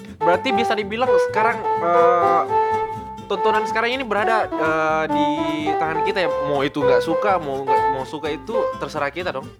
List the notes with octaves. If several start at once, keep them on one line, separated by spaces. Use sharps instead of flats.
A4
G4
B4
A4
A4
B4
G4
A4
A4
F#4
E4
D4
E4
G4
A4
C5
B4
C5
A4
C5